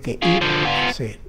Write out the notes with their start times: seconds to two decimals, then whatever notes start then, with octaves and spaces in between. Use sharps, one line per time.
0.22 F4 G#4
0.41 D3 F3
0.65 B3 F4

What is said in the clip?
que iba a ser